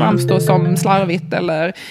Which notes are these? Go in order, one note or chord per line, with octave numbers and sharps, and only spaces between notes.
C3 F4
D#3 A4
D#3 A4
F3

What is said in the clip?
framstår som slarvigt eller